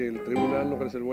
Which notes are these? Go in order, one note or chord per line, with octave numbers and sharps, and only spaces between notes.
G#4
G#3 C4 E4 F5 G5
F#2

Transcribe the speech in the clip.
el tribunal nos reservó